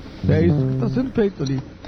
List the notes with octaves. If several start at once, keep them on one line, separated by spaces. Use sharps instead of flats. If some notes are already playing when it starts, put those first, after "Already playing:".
F#2
G2
F#2
D3
C3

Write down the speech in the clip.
É isso que está sendo feito ali.